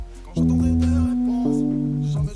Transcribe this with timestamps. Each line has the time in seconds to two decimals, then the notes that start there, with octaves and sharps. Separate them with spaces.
0.36 E2 B3
1.45 D3